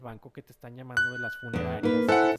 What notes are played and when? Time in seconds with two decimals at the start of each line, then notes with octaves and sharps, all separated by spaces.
0.97 F#6
1.53 E2 D4
1.83 A#3 D#4 B4
2.09 E4 A4 C5 F#5 G#5 F#6